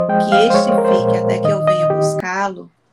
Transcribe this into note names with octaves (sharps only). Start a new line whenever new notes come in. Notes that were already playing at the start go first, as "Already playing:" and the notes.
Already playing: F3 C5 D#5
G#3 G5
F5
C5
G#3 C#5
A#4
C5
A#2
D#3 D#5
D#5
D#3 G4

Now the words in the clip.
que este fique até que eu venha buscá-lo,